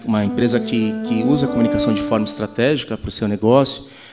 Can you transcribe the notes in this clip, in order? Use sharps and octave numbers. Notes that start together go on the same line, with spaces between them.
B3
A3
A3
B3
D4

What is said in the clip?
uma empresa que, que usa a comunicação de forma estratégica para o seu negócio,